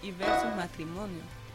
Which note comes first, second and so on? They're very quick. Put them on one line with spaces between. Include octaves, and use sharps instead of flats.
F#4 E4 F#5 D#5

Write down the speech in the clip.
y versus matrimonio.